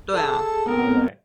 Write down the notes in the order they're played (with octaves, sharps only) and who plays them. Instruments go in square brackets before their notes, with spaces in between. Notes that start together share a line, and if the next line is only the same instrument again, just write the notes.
[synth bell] G#4 A5 E6 [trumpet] A4
[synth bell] B3 C4 [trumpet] A#4